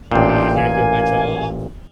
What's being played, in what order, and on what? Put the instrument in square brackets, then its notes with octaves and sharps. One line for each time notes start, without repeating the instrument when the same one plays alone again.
[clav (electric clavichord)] A1 A#2 [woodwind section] D4 G5 C6
[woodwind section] A#3 F5 G#5